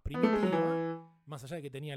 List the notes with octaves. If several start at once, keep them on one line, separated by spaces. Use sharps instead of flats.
B3
A3
G#3
F#3
E3